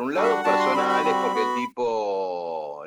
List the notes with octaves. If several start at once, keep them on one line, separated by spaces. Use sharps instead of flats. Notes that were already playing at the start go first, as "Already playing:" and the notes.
G3 D4 F#4 A4
E5
F#5
G3 D4 F#4 A5
C6
G3 C4 F#4 B5
B5
G3 C4 F#4
B3 F#4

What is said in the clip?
un lado, personales, porque el tipo